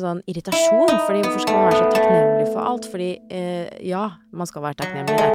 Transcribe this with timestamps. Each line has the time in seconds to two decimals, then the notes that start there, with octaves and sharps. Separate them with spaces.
0.52 E4
0.88 D#4
1.23 B3
1.47 A3
1.71 B3
1.95 A3
4.82 F#3
5.07 A3
5.18 G#3